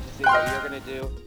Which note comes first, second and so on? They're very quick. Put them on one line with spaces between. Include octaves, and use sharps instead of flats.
F#6 G5 C6 F6 D#5